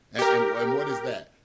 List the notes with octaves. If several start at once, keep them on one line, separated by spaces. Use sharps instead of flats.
G4 A#4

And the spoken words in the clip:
And, and, and what is that?